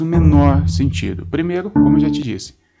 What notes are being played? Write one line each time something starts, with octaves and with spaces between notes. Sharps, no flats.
F#1 E2 E3
D2 D3 A3 D4